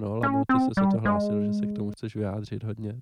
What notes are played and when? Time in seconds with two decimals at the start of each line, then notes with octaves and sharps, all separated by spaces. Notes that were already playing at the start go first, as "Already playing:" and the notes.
0.23 C#4
0.49 C4
0.77 G3
1.05 G#3